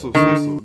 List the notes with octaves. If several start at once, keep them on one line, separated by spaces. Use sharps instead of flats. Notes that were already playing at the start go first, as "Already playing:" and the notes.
D3 D#3